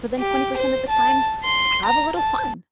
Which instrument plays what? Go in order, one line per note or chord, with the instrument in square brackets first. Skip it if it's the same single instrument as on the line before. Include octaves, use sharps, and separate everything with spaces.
[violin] G4
C5
A5
C6
A#5
A5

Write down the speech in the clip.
But then 20% of the time, have a little fun.